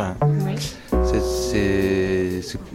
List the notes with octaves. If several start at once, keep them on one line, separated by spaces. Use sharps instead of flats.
D3
B1 F#4 C5 D#5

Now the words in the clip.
hein. Ouais. C'est,